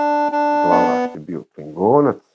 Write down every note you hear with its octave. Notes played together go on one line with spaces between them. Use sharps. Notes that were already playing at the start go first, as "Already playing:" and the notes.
Already playing: D4
D4
B3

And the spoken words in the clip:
glavaš je bio Klingonac,